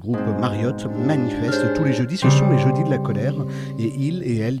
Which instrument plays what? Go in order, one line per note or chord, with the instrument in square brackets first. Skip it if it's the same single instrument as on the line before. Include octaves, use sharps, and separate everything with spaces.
[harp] G#2 C4 [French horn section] B2
[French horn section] C#3 F4 G4 [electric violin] D4
[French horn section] G4 G#4 C#5 [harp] C5 F6
[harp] C#3 G3 C4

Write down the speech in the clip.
groupe Marriott, manifestent tous les jeudis. Ce sont les jeudis de la colère. Et ils et elles